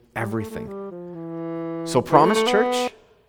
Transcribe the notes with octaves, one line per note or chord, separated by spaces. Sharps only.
G3
A3
A3
G3
F3
E3
E3
A3
A3
B3